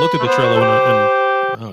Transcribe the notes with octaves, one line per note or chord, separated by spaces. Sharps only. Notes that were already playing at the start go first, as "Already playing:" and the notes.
Already playing: B4
A3
B3 C5
F#4
A4
G4